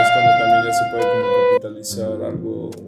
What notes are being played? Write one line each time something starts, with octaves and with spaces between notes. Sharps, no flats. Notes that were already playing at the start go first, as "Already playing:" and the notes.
Already playing: F5
F5
B4
B4